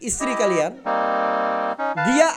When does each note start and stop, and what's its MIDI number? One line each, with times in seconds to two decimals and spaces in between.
0.20 0.60 64
0.20 0.60 67
0.20 0.60 75
0.85 1.72 55
0.85 1.72 58
0.85 1.72 60
0.85 1.72 63
1.78 1.92 61
1.78 1.92 63
1.97 2.20 71
1.97 2.20 77
1.97 2.20 81